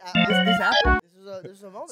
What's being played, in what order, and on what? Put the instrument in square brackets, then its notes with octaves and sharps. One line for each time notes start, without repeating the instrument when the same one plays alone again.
[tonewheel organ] F3 A3 [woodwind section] G#3 D#5 F5
[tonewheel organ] F#3 [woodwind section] C5 C#5 F#5
[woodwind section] F5
A#5 F6
[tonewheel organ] D5 E5 G5 [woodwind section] G#5
[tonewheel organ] B1 [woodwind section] A3 D4 F#4